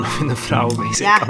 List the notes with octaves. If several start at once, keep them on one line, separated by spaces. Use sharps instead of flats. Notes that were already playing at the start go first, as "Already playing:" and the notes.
Already playing: A#2 F3 C#6 D#6
C6 D6
A2 E3
C#6